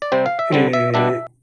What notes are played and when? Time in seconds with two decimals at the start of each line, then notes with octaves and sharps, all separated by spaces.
0.02 D5
0.12 C3 G3 C4 C5
0.26 F5
0.39 E5
0.53 D3 G3 C4
0.73 E5
0.94 B2 G3 D4 E5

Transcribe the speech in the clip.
eh,